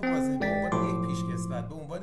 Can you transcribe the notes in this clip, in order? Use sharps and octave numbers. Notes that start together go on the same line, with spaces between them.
C4 G5
A1 G#3 D5 G5 A6 B6
B1 A2 F3 C6 D6